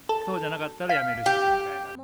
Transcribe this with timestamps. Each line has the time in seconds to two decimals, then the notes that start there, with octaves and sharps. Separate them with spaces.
0.09 A4
0.89 F5 B6
1.26 G4 G5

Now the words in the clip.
そうじゃなかったらやめるしみたいなんで。